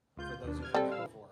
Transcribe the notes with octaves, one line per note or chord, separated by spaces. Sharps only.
C#2 F4 G6
D#2 D4
F6 G#6
G3 C4 A4
F5 E6